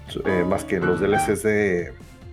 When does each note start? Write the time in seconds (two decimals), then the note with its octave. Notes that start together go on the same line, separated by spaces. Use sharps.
0.25 C#4 D#4 B5
0.82 D#2 E6 F#6
1.12 G5